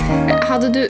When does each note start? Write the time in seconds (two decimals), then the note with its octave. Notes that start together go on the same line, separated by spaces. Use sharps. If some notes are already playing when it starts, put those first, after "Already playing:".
Already playing: D#2
0.09 D#3 A#3 C#4
0.30 D#5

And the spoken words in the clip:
Hadde du,